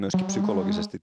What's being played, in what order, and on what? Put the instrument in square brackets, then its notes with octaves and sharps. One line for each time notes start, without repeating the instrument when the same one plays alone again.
[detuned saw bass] F#3
G3
G#3
G3
G#3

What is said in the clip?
myöskin psykologisesti